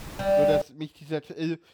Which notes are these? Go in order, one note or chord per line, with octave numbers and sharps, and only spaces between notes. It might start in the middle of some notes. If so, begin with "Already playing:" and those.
G3